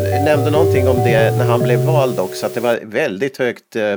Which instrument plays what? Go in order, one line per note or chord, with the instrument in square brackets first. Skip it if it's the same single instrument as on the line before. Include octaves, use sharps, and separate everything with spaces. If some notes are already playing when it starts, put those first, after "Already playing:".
Already playing: [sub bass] G2 [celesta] G4 A#4 D5
[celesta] F#5
[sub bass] A2 [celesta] A#4
[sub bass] G2 [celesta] G4
[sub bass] F#2 [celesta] D5
[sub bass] A2 [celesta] F#5
[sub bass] C3
[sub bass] A#2 [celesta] A4
[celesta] F#4
[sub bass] C3 [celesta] D#5